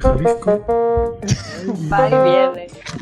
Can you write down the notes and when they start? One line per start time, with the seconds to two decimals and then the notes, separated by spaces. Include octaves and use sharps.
0.04 C4
0.25 A#3
0.47 G#3
0.68 A#3
1.98 C4
2.12 C4